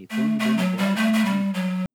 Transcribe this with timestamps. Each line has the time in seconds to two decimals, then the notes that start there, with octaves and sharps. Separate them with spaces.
0.11 A3
0.39 A3
0.58 F#3
0.78 G3
0.96 A3
1.13 A3
1.25 G3
1.54 F#3